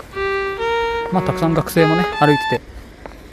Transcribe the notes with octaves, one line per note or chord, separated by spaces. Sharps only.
G4
A#4
F#3
G#4
A5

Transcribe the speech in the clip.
まあ、たくさん学生もね歩いてて